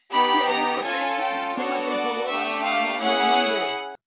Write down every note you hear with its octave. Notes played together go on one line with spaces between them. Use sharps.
B3 D#4 G4 B5
A#5
C#4 F4 A4 G#5
G5
B3 D4 F#4 A4 C#5
D5
A3 D4 G4 E5
F5
C#4 E4 G#4 F#5